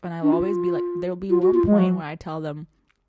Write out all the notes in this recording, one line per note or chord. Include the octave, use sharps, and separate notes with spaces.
D4
F4
F4
F#4
F4
G#3
F#3